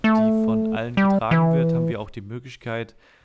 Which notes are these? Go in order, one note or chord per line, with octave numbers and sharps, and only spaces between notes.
A3
G3
E3